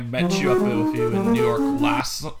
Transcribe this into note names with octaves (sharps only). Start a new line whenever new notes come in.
F3
G3
F#4
G#3
D#4
A4
G3
A#3
A4
C#4
D4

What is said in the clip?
met you up with you in New York last